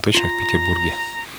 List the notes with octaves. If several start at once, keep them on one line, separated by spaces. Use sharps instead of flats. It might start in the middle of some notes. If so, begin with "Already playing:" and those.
F4 A#5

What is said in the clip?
точно в Петербурге.